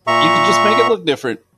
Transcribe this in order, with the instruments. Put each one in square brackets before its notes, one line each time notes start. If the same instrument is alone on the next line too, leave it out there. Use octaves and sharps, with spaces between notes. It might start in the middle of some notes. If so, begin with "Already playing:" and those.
[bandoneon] A#2 E5 A#5 C#6